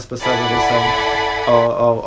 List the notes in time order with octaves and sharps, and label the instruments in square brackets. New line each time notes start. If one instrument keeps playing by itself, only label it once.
[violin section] E4 A4 D5 F#5 G#5 B5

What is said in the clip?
se passava em relação ao, ao,